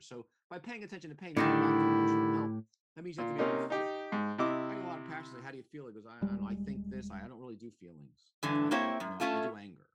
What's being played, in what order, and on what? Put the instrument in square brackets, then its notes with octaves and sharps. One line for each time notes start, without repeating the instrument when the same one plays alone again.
[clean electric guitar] A2 G4 [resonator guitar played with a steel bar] D3 D#3 G3 [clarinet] E4
[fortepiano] A#2
C3 A#3 C#4 D#4
D#4 G4
G#2
C3 E4 D#5 D6
[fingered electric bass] D#1 G3 G#3
[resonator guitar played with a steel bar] G2 D3 E3
A#3 C4 E4 G4 C#5
F#2
A3 C#4 F4 A4